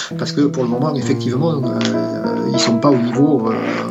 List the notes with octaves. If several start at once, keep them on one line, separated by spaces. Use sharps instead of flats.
E3
E3
B3
A#2
A#2
E4
E4
A#3
E4
E4
B3
B3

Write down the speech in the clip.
Parce que pour le moment, effectivement, ils sont pas au niveau